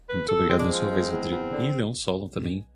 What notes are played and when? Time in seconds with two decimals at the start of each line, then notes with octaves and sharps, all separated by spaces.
0.09 E2 B4
0.29 E2 A4
0.49 G#3 C4
0.59 D4
0.69 F3 C4
0.90 G#3
1.10 E2
1.30 E2
1.51 D3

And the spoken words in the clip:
Muito obrigado mais uma vez, Rodrigo. E Leon Solon também.